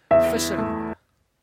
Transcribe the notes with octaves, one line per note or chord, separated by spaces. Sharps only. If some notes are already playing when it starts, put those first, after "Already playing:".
E2 E5
E4
A3